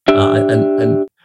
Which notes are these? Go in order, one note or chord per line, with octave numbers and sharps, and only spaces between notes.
D4 G4 E5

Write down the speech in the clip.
Uh, and and